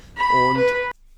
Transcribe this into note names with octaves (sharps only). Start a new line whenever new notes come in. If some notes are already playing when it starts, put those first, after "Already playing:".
B5
B4